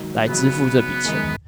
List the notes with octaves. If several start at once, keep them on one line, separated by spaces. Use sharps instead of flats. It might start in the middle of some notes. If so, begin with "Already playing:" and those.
Already playing: G#2 D#3 F#3 D#4
C#3 F#3 B3 D#4
F#2 D#3 G#3 D#4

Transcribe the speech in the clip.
来支付这笔钱。